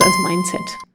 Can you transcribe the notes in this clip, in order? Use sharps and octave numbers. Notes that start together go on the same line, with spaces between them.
C6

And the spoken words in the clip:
als Mindset.